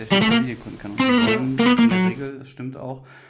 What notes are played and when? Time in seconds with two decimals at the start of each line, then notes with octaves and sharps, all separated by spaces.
0.12 G3
0.22 A3
0.32 A#3
1.00 C4
1.09 B3
1.18 A#3
1.28 A3
1.60 A#3
1.66 B3
1.79 A#3
1.91 F#3